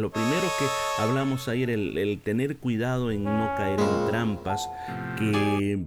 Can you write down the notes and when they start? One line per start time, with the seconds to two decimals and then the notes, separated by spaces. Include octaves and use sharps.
0.14 A4 C#5 D#5
3.25 C#4
3.78 A#2 C#3 G#3 C4
4.47 F#5 A5
4.88 A2 C3 F3
5.33 G4 G#4 D5 G#5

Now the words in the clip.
Lo primero que hablamos ayer, el, el tener cuidado en no caer en trampas que